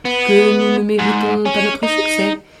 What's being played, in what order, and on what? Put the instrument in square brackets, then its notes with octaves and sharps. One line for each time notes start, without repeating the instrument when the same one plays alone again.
[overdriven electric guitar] B3
G#2
C#4
D#4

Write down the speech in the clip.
que nous ne méritons pas notre succès,